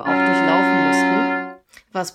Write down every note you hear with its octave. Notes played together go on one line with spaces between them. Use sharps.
F#3 C#4 F4